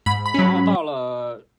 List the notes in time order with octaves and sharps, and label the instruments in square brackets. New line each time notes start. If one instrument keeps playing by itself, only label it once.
[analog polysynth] G#2 B5
B5
F#3 C#4